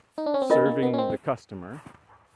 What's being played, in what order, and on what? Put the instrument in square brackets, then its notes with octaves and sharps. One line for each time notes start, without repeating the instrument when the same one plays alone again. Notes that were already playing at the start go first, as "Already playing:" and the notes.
[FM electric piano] D#4
D4
C#4
C4
[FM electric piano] B3 [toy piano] D4 F4 A#4 D#5
[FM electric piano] A#3
B3
C#4
C4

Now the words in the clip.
serving the customer,